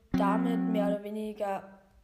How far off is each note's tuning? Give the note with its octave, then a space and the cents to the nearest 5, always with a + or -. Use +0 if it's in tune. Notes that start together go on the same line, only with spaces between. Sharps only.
F#3 -20 C4 +0